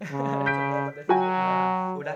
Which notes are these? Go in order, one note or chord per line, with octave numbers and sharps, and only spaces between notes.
C#3
G6 B6 D7
F#3 F#4 G5 G#5